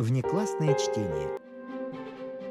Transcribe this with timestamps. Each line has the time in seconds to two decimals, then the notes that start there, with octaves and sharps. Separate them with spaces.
0.24 G4 A#4
0.68 G#4 C5
1.11 G4 A#4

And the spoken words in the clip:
Внеклассное чтение.